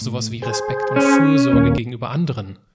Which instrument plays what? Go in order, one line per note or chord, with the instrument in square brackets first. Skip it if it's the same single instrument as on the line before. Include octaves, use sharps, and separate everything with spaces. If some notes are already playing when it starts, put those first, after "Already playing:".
[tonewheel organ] A2
G#4 C5
[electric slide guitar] C#4
[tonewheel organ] D#2 A#2 A#3